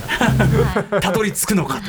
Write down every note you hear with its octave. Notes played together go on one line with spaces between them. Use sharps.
A#3
C2 C3 A3 C4
D#3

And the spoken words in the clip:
はたたどり着くのかと。